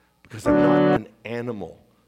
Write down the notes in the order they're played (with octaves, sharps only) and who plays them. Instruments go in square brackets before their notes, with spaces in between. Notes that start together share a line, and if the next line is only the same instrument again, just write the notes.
[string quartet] D3 F#3 B3 [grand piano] D4